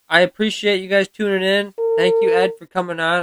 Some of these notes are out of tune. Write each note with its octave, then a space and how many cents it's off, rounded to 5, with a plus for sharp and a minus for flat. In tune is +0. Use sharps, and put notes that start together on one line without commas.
A#4 -40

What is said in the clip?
I appreciate you guys tuning in. Thank you, Ed, for coming on.